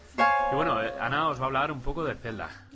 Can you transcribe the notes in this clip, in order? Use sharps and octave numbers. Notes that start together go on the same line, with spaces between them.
C5 C#5 F5 G#5